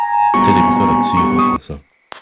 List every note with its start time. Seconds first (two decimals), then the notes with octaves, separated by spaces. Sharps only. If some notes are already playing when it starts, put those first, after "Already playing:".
Already playing: G#5 A#5
0.34 A#2 G3 B3 G4 C#6
1.16 A#2 G3 B3 G4 C#6
1.39 D#6